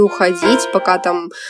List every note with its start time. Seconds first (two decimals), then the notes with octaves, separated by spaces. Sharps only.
0.03 F4
0.42 E4 A#4 C5
0.78 G5